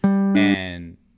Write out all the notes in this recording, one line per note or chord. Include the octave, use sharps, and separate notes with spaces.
G3
D4